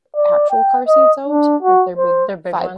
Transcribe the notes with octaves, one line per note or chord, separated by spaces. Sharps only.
D5
G5
D#5
D4
F#4
C5